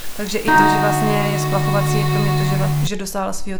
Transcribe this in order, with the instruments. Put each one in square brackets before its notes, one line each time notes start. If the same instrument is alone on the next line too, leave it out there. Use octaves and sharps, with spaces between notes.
[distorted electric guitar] D2 [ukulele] D#4 [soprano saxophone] F#4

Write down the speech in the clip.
Takže i to, že vlastně je splachovací, je pro mě to, že, že dosáhl svého